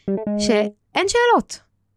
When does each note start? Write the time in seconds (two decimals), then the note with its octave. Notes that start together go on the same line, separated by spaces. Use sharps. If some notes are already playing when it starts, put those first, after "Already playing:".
0.08 G3
0.17 A3
0.27 G#3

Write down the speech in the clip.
שאין שאלות.